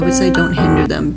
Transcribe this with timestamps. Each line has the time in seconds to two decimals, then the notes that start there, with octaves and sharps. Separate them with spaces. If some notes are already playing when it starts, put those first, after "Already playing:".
0.02 C4
0.35 F#6
0.57 E1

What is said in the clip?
would say don't hinder them